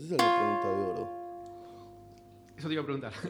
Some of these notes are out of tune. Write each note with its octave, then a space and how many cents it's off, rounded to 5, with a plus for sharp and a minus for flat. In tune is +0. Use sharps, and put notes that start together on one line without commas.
F4 +0 C#5 -5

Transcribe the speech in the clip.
Esa es la pregunta de oro. Eso te iba a preguntar.